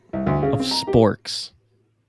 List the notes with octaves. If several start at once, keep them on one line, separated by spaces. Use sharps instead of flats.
C2
D2
C#3
C4
A#5
G4